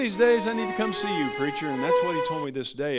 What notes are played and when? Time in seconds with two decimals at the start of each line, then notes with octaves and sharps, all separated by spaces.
0.14 D#4
0.54 F#4
0.95 G#4
1.76 B4